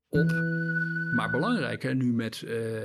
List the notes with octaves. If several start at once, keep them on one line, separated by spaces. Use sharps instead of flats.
E3 F#6